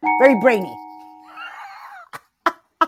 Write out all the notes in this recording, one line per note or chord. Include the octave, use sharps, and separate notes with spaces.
D#4 F#5 G#5 A#5 C#7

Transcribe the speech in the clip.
very brainy.